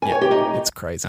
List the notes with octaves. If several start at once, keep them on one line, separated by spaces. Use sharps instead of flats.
G#5
C#5
G4
D#4